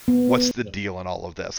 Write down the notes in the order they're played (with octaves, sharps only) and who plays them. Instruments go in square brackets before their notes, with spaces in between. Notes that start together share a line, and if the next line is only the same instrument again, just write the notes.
[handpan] B3